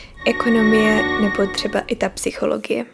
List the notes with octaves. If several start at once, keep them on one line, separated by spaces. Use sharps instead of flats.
D#2 D4 F#4 C#6 A#6